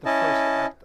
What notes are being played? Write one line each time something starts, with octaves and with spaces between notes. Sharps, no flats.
C#4 E4 D#5 A5